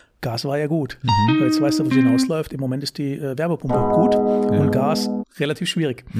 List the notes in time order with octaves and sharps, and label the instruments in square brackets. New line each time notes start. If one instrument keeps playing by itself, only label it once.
[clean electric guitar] A#5
D#4
C4
[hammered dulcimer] G#2 B2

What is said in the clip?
Gas war ja gut. Aber Jetzt weißt du, wo es hinausläuft. Im Moment ist die äh, Wärmepumpe gut Ja. und Gas relativ schwierig.